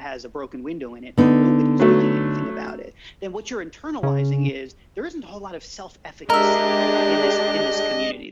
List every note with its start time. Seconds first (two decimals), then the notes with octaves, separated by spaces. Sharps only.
1.18 D3 B3 D#4
1.80 F#3 A3
4.03 C#3
6.30 G#3 D4 G4 A#4 D#5 E5